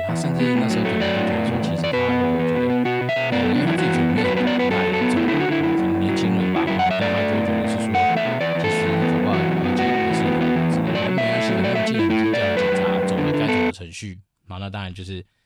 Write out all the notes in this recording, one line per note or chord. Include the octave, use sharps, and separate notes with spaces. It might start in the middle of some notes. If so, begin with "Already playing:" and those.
Already playing: E5
E2
E2
B3
A2
F#3
A3
F#3 D5
A2
A2
B2
E2
E2
D5
B2 B4
B3
E2
B3
B2
B3
B2 F#4
B2
E5
B2
B3 D5
F#2 A4
D4
E3 E4
E3 F#4
B3
F#2
A4
F#3 B4
B3 B4
D5
F#2 B4
F#3 A4
F#3
A4
B3
A3 E4
D3 E4
F#4
D3 E4
F#2 E4
F#2
F#2
F#3
F#2
F#3
F#2 E4
F#2 E4
F#5
F#2 E5
A3 D5
A3
A2
A2
A2
A2
A3 F#5
E2
E5
B2
E2 D5
E2
A4
A3
E3
B3
F#2
E3 F#4
F#2
B3
A2 F#4
A2
E3
B3
B3
E3
A2
F#3
D5
F#3
A2 E5
A3
F#3
A3 D5
A3 E5
A3 E4
A3 E4
A3
D5
A3
F#2 B4
F#2
F#2
F#2
D3
D3
B3 A4